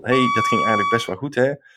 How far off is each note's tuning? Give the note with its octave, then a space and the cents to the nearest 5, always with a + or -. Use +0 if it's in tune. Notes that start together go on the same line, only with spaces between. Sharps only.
C#6 +45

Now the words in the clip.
hey, dat ging eigenlijk best wel goed hè.